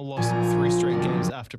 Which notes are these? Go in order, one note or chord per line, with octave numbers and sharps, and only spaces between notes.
A#1 A#2 F3 B3 G#5
A#5
G#5
B4
A#4
F#1 F2 F3 B3 D4 A#4
A#4
B4